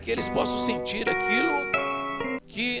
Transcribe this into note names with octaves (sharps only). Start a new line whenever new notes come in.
B2 B3
F#4 A#4
C#3 E5 C#6
C4 A#4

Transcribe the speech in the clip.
que eles possam sentir aquilo que